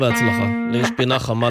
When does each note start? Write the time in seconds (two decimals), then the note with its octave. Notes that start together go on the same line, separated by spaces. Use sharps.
0.10 A#3